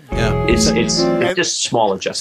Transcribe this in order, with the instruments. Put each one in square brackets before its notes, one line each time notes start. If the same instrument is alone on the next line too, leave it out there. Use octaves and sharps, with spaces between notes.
[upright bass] E1 [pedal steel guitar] E3 F#3 [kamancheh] G#4
[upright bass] A3
[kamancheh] C4 D5 [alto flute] F4